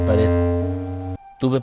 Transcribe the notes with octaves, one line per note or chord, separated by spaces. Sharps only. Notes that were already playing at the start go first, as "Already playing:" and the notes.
Already playing: F2
F#2